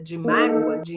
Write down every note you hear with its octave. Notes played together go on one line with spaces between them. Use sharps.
A#3 D#4 A4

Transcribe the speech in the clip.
de mágoa, de